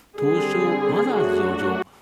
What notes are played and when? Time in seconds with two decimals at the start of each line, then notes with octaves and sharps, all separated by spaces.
0.18 D3 G3 C4 G#4
1.18 F#3 A3 D4 F#4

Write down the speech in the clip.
東証マザーズ上場、